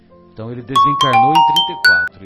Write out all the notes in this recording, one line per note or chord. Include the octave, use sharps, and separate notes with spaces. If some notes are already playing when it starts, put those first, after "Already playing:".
C#6
C6
G5
A#5
G7
F#6